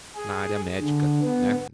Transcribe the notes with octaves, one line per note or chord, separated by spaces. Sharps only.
G#4
D3
B3